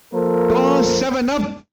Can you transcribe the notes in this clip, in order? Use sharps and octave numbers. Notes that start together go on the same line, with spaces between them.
F3 A#3 A4 A#4 C5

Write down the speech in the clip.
Có Seven Up,